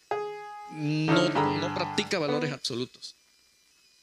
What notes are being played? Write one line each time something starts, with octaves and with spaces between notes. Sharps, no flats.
G#4
D3 D#4 E4 C#5 F6
G2 D3 G#4 A#5 B5
B3